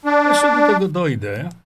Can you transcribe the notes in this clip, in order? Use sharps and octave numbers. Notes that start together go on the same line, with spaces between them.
D4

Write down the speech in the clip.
Jeszcze do tego dojdę,